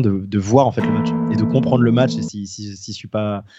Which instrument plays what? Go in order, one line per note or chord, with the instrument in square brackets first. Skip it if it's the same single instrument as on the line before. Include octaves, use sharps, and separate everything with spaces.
[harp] E3 A3 A#3